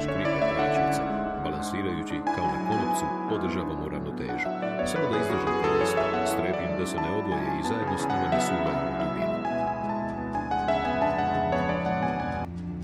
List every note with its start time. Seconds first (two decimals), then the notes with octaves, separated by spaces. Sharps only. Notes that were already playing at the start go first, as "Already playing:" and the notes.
Already playing: D3 A3 E4 E5
0.08 C#4 C#5
0.25 E4 D5
0.42 A3 E5
0.59 D3 F#5
0.75 C#4 F#5
0.92 G#2
1.10 G#3
1.26 G#2
1.43 D4
1.59 G#2
1.77 G#3
1.94 G#2
2.10 D4
2.27 E4 G#5
2.44 F#3
2.49 G#5
2.61 G#2
2.72 B3 G#5
2.94 E4
3.10 F#3
3.28 G#2
3.44 B3
3.62 D4
3.78 F#3
3.95 A2
4.12 B3
4.29 D4 F#5
4.45 F#3 E5
4.62 A2 D5
4.79 B3 C#5
4.96 F#2 B4
5.13 E3 G#4
5.30 F#2 F#4
5.47 B3 G#4
5.64 F#2 A4
5.81 E3 C#5
5.97 F#2 E5
6.13 B3 F#5
6.30 E4 E5
6.47 F#3
6.53 D5
6.64 G#2
6.81 C#4
6.98 E4 A5
7.14 F#3
7.32 G#2 G#5
7.48 C#4
7.65 B3 A5
7.82 C#3
7.88 G#5
7.99 E2
8.10 F#5
8.16 F#3
8.32 B3 E5
8.50 C#3
8.66 E2 E5
8.83 F#3
8.99 E4 E5
9.16 G#3
9.22 E5
9.33 B2
9.45 G#5
9.50 B3
9.67 E4 G#5
9.83 G#3
9.89 A5
10.01 B2
10.18 B3
10.34 D4 G#5
10.51 G#3 F#5
10.68 C#3 E5
10.85 B3 G#5
11.02 D4 A5
11.18 G#3 F#5
11.35 C#3
11.52 B3 C#5
11.69 D4 D5
11.86 G#3 F#5
12.03 B2 G#5
12.20 B3 G#5